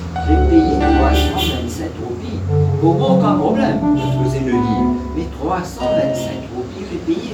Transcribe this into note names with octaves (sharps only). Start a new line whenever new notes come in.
F#5
D2
C3
G1
A2 D4 G4 F#5
G#2
D3
C#3
F#3
D4
A3
C#3
D4
C3
B3
D2
A2 C3 G#3 D#5 A#5